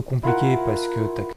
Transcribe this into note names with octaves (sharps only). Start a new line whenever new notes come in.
E4 F4 A#4 F#5